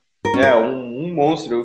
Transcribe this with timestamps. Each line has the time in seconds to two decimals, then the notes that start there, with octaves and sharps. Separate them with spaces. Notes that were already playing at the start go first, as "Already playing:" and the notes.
0.25 A#4
0.34 C#4
0.43 A#4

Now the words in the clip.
É, um, um, monstro.